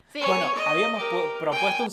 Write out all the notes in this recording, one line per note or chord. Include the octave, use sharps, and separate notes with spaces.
C#5 G#5
D#5
G4 A#4
G5 G#5